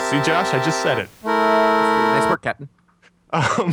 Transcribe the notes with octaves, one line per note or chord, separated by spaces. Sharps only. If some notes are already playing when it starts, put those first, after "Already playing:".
Already playing: C4 G4 A#4 E5 A5
A3 E4 A#4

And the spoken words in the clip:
See, Josh, I just said it. That's uh, nice work, Captain.